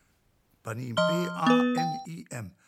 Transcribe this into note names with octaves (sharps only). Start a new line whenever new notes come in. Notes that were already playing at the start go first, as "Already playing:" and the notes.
F3 D#5 C6 F6 G7
B3 B4
G5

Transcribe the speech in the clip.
Panim, P-A-N-I-M.